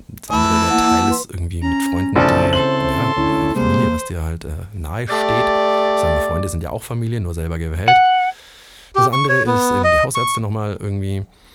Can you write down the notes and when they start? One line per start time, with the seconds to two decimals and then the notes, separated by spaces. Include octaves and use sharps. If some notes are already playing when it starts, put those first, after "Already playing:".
0.31 E3 A3 E5 A5 B5
0.70 A#3 E4 F#5
1.10 B4 C6
1.62 C#4 A#5
2.16 A#1 C#3 C4 E4 A4 C5
2.53 A4 C6 F#7
3.17 D2 C#4 E4
3.56 C3 G3 G#3 A#3 C5
5.10 A3 G4 D5
7.88 F#5
8.95 G4
9.13 C#6
9.29 C#5
9.47 B3
9.84 D#5
10.15 C#6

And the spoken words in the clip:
das andere wäre Teil es irgendwie mit Freunden, die, ja, oder Familie, was dir halt äh, nahe steht. Ich sage mal, Freunde sind ja auch Familie, nur selber gewählt. Das andere ist, irgendwie die Hausärzte nochmal irgendwie